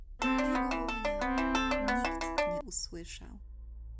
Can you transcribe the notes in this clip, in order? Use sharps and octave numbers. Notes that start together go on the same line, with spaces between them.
C4 A4
D4
B3
E3
A4
D4
B3 C4
E3
A4
D4
B3
E3
E3
D4